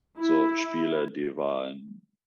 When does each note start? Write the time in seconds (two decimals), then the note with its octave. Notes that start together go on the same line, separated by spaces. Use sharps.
0.19 E4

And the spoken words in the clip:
So Spiele, die waren